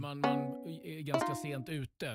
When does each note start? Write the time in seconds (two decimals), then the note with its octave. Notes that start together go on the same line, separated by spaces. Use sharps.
0.24 B3 C#4
1.14 E4
1.21 D#4 F4